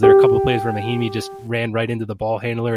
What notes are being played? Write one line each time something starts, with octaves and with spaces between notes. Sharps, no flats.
G4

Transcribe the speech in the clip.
There are a couple of plays where Mahinmi just ran right into the ball handler